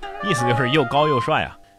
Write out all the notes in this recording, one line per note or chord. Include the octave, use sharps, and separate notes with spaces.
D5
C#4
D#5
F5
C6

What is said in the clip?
意思就是又高又帅啊，